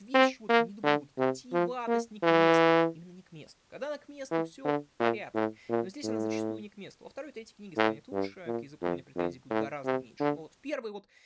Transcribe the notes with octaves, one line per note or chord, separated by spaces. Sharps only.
C4
A#3
D3
C3
F3
A#3
E3
E3
D3
A#2
A2
A#2
A2
A2
G2
A#2
F2
F2
A2
C3
D3